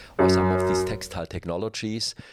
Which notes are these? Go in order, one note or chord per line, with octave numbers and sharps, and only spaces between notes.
F#2